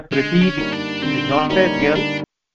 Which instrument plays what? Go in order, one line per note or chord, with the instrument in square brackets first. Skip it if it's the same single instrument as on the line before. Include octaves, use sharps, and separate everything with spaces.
[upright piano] D3 [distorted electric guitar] G#3
[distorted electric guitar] C#4
[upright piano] G3 A#3 D#4
[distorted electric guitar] D4
[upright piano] D3 [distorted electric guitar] C4
[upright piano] G3 A#3 D#4 [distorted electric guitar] C#4
[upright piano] D3 [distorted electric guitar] D4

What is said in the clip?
pratiti it is not a real